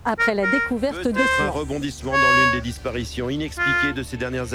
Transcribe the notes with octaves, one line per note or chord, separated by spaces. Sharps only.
A#4
A#4
C5
C#5
F4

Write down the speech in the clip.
après la découverte d'ossements. un rebondissement dans l'une des disparitions inexpliquées de ces dernières